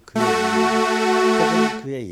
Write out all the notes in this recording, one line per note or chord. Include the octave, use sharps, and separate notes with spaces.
A3 F#4